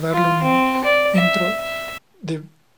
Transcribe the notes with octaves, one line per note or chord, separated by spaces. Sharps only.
F4
C4
D5
E5
E5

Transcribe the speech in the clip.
darle un intro de